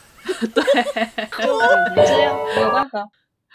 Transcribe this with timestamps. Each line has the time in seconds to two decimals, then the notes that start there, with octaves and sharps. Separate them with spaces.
1.60 F5 F#6
1.97 A4 D5 F#5 A#5
2.16 A4 B5
2.57 C#5 G5 A#5 D6